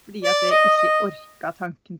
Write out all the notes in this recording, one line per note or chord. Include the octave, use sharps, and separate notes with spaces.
D5
D#5
D#5